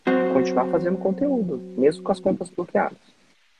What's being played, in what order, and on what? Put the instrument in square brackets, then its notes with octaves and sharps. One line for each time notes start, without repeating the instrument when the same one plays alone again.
[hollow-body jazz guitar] F#3 C4 F#4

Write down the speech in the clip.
continuar fazendo conteúdo, mesmo com as contas bloqueadas.